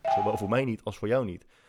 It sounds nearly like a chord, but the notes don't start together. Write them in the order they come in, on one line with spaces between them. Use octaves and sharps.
E5 G5 G#5